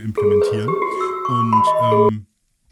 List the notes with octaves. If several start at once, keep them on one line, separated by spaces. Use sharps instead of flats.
G#4
B4
G4
F#4
E6
C#6
B5
D#5
G#4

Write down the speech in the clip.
implementieren. Und ähm,